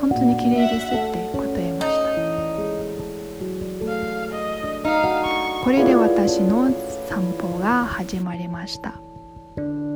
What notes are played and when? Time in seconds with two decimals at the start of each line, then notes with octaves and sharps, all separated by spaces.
0.10 A#2
0.56 E5 F#5
1.81 D#4
3.88 F5
4.32 D#5
4.85 D#4 F5
5.24 C#6
5.77 E4 F4 G#4 B4 C#5 D5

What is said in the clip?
本当に綺麗です」って答えました。これで私の散歩が始まりました。